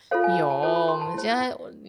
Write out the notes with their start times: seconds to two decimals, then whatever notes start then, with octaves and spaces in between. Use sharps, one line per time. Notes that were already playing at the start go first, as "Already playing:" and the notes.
0.11 F4 A4 C5 F5
0.24 G#5
0.50 A5
0.62 F4 A4 C5 A5
0.76 B5
0.88 C6
1.01 A5
1.14 E4 G#4 C5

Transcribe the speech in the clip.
有，我们现在我